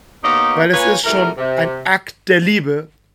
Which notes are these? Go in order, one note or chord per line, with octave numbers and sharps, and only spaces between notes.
A#3 B3 D#4 G4 C#5 D#5
A#3 F4 B4 C#5 G#5
B2 E3 G3 A3 A#4
C3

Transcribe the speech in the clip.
weil es ist schon ein Akt der Liebe,